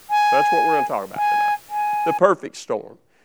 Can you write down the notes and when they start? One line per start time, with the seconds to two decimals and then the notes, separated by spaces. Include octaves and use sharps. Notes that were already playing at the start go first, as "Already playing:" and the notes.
0.10 G#5
1.16 G#5
1.69 G#5